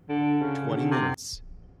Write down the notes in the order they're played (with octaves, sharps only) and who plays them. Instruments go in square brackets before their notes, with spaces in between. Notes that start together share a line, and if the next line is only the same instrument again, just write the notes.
[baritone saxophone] D3
C#3
D#3
D3
C3